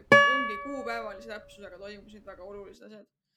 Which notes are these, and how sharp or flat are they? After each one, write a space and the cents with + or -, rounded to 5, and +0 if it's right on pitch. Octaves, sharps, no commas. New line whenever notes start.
C#5 +45